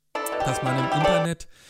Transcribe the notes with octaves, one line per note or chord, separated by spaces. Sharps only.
D4 E4 A4
B2
G4
G3
G3 E4
E4
G3
G4
D4 A4 D5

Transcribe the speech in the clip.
dass man im Internet